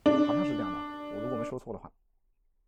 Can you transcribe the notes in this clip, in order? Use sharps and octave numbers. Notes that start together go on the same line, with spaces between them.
D4